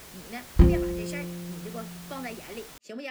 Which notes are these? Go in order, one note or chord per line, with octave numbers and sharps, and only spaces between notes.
F3 F4